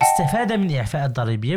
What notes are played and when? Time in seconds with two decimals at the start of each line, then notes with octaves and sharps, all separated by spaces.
0.01 D#5 F#5 G5 A5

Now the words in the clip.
استفاد من إعفاء الضريبية